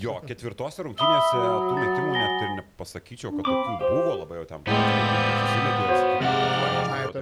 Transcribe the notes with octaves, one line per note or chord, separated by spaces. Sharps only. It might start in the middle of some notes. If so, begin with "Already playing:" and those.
E5 B5 D#6 G7
F#3
A6
G#5 A#6 G7
D4
C4 B5 D6
F5
G4 C5
A2 G#3 B3 C4 F4 D5 G5 G6
F#4 C5 C#5
F2 G#2 C3 D5 F#5 F6